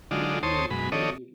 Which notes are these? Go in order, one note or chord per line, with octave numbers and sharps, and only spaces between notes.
D3 F#3 G#3 D4 D#4 F4
D#2 C5 C#5 A5 C6 D#6
F#2 B2 G#3 B5
D#3 F3 D4 A4 C#5 D#5